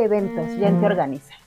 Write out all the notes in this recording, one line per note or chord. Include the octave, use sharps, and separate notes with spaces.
A#3
F3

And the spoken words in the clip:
eventos ya en Te Organiza.